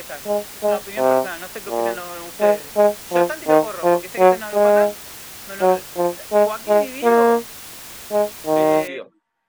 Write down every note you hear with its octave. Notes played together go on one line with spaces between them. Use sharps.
G#3
G#3
C3
A#2
G#3
G#3
F3
D#3
F3
F#3
G#3
F#3
F3
G#3
G#3
A#3
G#3
D#3